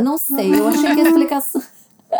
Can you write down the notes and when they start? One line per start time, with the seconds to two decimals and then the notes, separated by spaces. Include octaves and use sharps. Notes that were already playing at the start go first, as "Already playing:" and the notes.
0.30 C#4
0.47 D4
0.63 D4
0.69 E4
0.74 D4
0.85 D4
0.95 E4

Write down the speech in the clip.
Não sei, eu achei que a explicação.